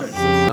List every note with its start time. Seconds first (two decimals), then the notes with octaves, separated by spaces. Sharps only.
0.14 F2 C#3 G4